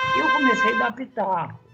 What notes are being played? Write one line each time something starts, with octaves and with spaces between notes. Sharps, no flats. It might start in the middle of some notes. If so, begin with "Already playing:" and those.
Already playing: C5